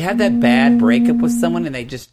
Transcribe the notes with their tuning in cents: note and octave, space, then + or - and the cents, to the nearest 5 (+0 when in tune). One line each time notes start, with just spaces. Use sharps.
A#3 +30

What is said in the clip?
have that bad breakup with someone and they just